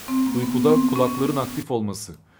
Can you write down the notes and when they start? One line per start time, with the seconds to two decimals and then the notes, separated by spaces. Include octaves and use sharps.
0.08 C4
0.26 A#3
0.43 B3
0.70 C4
0.96 C#4